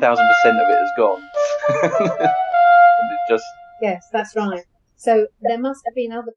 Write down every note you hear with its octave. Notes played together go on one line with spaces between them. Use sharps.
F5
D5
D5
E5
F#5
F5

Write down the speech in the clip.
thousand percent of it is gone, and it just yes, that's right. So there must have been other